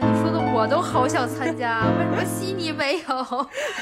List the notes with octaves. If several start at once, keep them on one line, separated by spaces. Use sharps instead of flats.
A2 A3 C4 D#4 A5
F#5
A5
A2 A3 D#4
A2 F3 C4 D#4